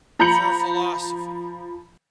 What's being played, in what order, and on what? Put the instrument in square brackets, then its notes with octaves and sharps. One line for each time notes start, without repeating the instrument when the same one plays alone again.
[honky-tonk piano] F3 A#5 B5 G6 C#7 F#7